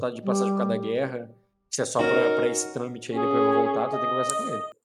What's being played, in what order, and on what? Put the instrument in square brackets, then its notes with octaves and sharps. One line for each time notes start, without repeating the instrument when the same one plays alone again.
[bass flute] G3
[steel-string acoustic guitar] C#4 D#4 [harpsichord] F#4 [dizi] A#4
[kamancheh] C#4 G#4
D#5